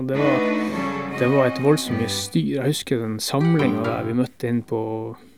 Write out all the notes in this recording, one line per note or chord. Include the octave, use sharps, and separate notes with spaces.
A3 D4 D#4 F#4 B4
C#3 F#3 G3 C#4 A4
C4 C#4 F#4 D#5
G2 B3 G4
G4 F#5
G2 B3 C4 G5
C3 E4 F5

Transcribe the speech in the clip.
Og det var det var et voldsomt mye styr. Jeg husker den samlinga der vi møtte inn på,